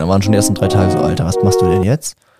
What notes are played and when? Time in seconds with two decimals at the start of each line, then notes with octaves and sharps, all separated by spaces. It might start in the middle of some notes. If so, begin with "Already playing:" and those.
0.22 C4 D#4
0.60 D#2 D#3 A#3 D#4 F#4
1.33 F#4 A#4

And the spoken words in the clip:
Da waren schon die ersten drei Tage so, Alter, was machst du denn jetzt?